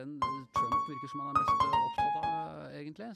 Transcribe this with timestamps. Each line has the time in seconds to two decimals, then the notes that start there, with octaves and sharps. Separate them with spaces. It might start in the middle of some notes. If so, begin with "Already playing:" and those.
0.22 C6
0.56 C#6
0.72 C#6
1.36 D#6
1.48 C#6
1.60 C6
1.73 A#5
1.98 G#5
2.23 G#5